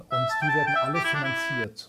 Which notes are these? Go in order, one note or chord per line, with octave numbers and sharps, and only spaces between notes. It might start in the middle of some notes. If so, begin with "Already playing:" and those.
E5
A5
G5
A5
G5
E5
G4
E4
D4
E4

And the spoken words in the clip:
Und die werden alle finanziert.